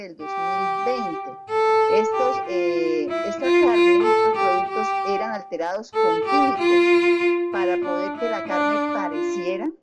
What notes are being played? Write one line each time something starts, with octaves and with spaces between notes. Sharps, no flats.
G4
A4
G4
F4
E4
F4
F4
A4
G4
G4
A4
G4
F4
F4
D4
E4
D4
F4